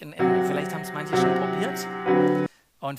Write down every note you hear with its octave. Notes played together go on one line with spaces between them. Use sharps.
C3 F#3 C4 F#4
C3 F#3 C4 F#4
D3 F#3 C4 F#4 B4